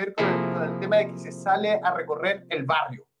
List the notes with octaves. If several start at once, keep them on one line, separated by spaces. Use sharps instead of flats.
C3 F3 A#3 E4 G#4 A4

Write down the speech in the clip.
ver con el, tema de que se sale a recorrer el barrio,